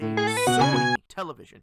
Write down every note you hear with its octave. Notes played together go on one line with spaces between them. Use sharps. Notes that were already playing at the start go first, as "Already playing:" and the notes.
Already playing: A2
G#4
A4
B4
B2 F#5
C#3 G#5
B2 G#5